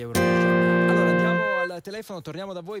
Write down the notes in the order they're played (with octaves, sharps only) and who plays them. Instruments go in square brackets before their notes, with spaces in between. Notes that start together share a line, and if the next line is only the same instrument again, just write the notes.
[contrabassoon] A#2 [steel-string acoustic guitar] F3 G4 D5 [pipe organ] C5